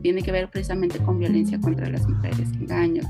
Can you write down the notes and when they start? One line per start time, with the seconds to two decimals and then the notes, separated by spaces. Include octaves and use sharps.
0.99 G#2
1.29 G#3
1.63 C3
2.00 G#2
2.31 A#2
2.70 A1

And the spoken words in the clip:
tiene que ver precisamente con violencia contra las mujeres, engaños,